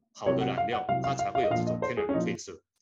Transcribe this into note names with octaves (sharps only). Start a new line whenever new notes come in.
C2 C3 F#3 C#5
F#5
F5
F#5
C2 C3 F#3 F5
F5
F5
F5
D#5
A#1 A#2 F3 F5
D#5
C5
G#4
C#4
A#2 F3 D#4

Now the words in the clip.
好的染料，它才会有这种天然的褪色。